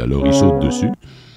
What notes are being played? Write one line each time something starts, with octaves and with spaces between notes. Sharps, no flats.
C#3
B3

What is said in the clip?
Alors, ils sautent dessus.